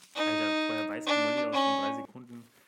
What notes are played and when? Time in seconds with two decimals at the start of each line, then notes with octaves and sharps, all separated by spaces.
0.16 D#4
1.07 D4
1.53 C#4